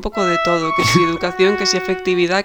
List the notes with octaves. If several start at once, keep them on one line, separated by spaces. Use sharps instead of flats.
E5
C#6
F#4